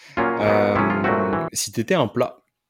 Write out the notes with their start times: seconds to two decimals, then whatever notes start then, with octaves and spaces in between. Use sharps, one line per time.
0.17 A#2 F#3 A#3 C#4 F4
0.46 A#2 F#3 B3
0.75 C3 F3 A3 C#4 E4
0.90 F4
1.04 A#2 F#3 A3 C4 F#4
1.33 E3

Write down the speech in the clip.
Euh, si t'étais un plat,